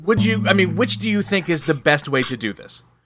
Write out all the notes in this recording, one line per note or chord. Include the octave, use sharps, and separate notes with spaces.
A2 G3 A3